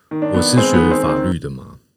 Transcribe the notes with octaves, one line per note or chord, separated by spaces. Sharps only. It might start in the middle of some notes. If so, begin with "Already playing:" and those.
D#3
D4
B3
G#3 C4
B3
D#3
C4
D#3
C4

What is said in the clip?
我是学法律的嘛，